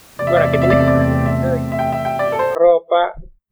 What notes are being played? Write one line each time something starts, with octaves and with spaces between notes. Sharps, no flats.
E2 C3 A3 C4 D5
E5
D5
E5
D5
E5
D5
E5
D5
E5
E5
G5
E5
G5
D5
A4
C5